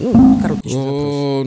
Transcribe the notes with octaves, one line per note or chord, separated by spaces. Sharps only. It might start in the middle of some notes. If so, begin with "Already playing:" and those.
G#3 A#3 C4